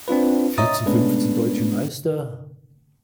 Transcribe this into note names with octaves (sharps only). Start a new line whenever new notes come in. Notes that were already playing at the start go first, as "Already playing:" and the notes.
C4 D4 F4 B4
C#5 D#5 E5 A#5 D#6 A6
G#3 A3 B3 C#4 D4 B4